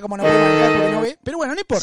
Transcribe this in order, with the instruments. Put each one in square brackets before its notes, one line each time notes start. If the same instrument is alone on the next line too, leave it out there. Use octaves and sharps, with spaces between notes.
[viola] D#3 A4 [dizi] D#5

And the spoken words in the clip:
como no puede manejar porque no ve, pero bueno, no importa.